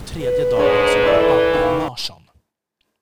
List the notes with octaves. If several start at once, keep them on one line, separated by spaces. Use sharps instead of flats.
B4
G#2 G#3 D4 C#5
E3 E4 A4 D5
D#3 F5